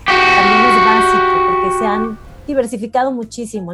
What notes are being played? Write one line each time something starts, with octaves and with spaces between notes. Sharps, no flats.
F#4 G4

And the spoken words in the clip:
también es básico porque se han diversificado muchísimo.